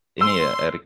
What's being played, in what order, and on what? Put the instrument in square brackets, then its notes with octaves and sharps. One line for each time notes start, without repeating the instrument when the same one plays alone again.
[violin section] C6 [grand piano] E6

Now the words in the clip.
ini ya Eric